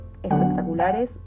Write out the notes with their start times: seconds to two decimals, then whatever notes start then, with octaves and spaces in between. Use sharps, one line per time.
0.31 D3 F#3 B3 D4 F#5
0.80 F#5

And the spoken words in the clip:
espectaculares.